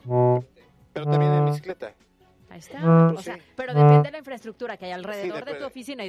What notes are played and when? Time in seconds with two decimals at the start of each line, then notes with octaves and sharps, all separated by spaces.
0.07 B2
0.98 D3
2.80 E3
3.71 D3